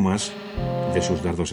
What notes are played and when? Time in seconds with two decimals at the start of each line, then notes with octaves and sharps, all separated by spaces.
0.21 G3 G#3
0.57 C3 F3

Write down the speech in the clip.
más de sus dardos